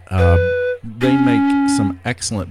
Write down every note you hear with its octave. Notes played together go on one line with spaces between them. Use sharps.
B4
C#4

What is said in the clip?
Uh, they make some excellent